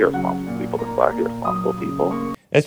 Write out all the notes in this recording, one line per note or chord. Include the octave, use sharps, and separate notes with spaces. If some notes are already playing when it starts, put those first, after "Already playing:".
Already playing: C#3
F#3 F#5
A#2
A#3 A#5
A#2
F#3 D#6
C#3
A#3 C#6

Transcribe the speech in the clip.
irresponsible people as black irresponsible people. That's